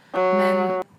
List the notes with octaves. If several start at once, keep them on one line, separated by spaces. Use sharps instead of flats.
F#3